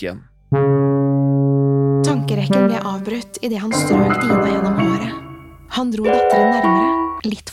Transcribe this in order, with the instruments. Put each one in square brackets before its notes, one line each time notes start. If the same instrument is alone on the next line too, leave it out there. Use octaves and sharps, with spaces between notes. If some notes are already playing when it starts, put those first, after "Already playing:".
[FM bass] C#3
G3
[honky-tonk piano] G1 C4 C7
E2 G2 B2 G3 G#3
D#6 E6 F#6 C7
A1 G3 G#3
C#2 E4 C#6 C#7 F7
[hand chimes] G#4 B4 C5 D5 F#5
E5 G5 B5 A#6
E4 B5 C#6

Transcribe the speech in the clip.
igjen. Tankerekken ble avbrutt idet han strøk Dina gjennom håret. Han dro datteren nærmere, litt